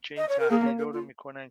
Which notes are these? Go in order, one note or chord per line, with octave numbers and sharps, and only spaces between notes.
D#5
C#5
A#4
A#3 G#4
C#5
A#4
F4